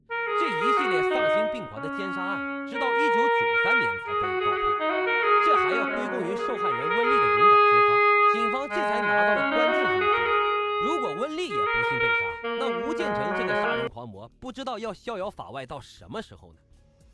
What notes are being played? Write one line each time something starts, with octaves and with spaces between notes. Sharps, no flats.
A#4
G#4
A#4
G#4
F#4
D#4
C#4
A#4
G#4
F#4
G#4
F#4
G#4
D#4
F#4
A#4
G#4
G#4
F#4
C#4
G#3
F#3
A#3
G#4
F#4
G#4
A#4
G#4
A#4
G#4
G#4
G#3
G#3
C#4
D#4
F#4
F#4
G#4
A#4
G#4
G#4
A#4
A#4
A#4
A#3
A#3
G#3
F#3
G#3
A#3